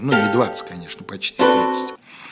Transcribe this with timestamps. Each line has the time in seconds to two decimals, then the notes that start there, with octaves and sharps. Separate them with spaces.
0.12 G4 A4 F5
1.39 C4 D4 F#4 A4 B4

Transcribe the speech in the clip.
Ну, не 20, конечно, почти 30.